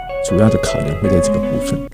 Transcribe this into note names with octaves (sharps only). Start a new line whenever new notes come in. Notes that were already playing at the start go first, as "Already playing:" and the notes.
Already playing: F#5
C#5
B4 C#5
G#4
B4 E5
G#4
B3 C#5
G#3
B3 C#5
C#4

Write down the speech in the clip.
主要的考量会在这个部分。